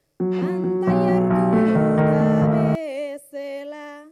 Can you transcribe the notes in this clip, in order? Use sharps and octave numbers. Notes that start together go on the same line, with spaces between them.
F#3
F#3
F#3
B1
F#3
B1
A3
D#3
D#3
A3
D#2